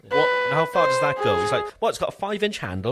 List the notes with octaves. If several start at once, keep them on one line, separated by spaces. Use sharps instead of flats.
B4
C5
G#4